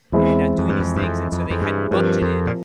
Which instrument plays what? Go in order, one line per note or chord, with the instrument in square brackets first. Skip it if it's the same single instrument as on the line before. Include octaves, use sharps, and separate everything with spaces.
[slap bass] E2 [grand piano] E3 G#3 C4 E4
[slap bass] F2
G2
F2
G2
F2
F2
F2
G2
[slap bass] G2 [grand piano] F3 C4 G4 A#4
[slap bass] F2
A#2